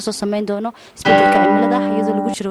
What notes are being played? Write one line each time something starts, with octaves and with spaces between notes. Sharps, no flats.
G2 G3 B4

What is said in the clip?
soo samayn doono isbeddelka cimilada iyadoo lagu jiro